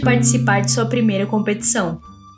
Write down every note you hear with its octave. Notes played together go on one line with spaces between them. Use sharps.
C3 A#3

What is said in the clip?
participar de sua primeira competição.